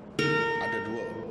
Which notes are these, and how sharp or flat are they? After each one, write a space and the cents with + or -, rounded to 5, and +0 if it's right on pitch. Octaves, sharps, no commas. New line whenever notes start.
A#4 -20